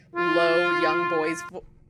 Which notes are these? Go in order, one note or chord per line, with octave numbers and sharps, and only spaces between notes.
F4